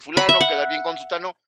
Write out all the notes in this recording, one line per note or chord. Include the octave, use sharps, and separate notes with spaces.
B5
E5
F#5